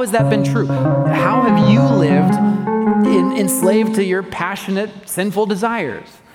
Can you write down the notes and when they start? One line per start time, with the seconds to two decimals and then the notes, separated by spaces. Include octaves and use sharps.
0.19 C#3
0.69 C#3
0.77 C3
0.85 D#3
0.91 C#3
1.05 D#3
1.19 C4
1.33 C4
1.49 G#3
1.62 C3
1.77 C#3
1.90 C#3
2.10 F#3
2.30 G#3
2.67 A3
2.86 G#3
3.06 C4
3.62 A3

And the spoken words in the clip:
has that been true? How have you lived in, enslaved to your passionate, sinful desires?